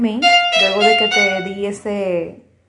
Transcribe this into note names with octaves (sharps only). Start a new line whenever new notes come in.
F5
E5
F5
F#5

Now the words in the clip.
mí, luego de que te di ese,